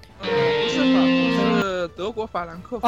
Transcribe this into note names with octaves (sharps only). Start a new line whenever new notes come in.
G2 A#4
A#2
D3
F3
C4
A#3